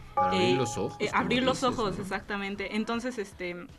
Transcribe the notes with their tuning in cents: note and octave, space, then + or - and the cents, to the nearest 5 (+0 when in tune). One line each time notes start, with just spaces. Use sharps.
C#5 -20 G#5 +0 D6 +10